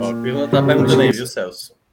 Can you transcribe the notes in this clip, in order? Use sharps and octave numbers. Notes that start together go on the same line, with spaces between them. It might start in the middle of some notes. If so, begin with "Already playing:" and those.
Already playing: A#2
C#3
C3
A#2
C3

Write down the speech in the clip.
ó, o Pirlo tá perguntando aí, viu, Celso?